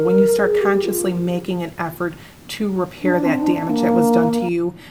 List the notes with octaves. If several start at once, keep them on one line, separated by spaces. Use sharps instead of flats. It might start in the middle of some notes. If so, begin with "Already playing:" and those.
Already playing: A#4
G#4
G4
F4
D4
C4
D#4
D4
A#3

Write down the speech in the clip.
When you start consciously making an effort to repair that damage that was done to you,